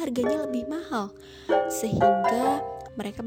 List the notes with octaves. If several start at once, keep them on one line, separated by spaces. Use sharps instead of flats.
G#4 D#5
E4 G#4 C5 D5 G5
G4 C5 F5 G#5
E5 F#5 B5
A#4 G5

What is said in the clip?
harganya lebih mahal sehingga mereka